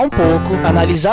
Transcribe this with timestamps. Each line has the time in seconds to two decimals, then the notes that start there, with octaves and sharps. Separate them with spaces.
0.12 A#2
0.23 F2 C3
0.53 D3
0.68 F2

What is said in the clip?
um pouco, analisar